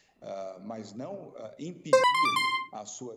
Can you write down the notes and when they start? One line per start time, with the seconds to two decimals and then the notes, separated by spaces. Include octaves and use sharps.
1.93 C5
2.04 B5
2.14 C6
2.25 D6
2.36 C6